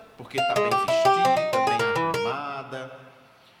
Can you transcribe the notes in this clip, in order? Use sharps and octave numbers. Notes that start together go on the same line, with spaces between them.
F5
G#3
G4
E4
G4
C4
D#4
C4
G#4
A#3
E3
A#4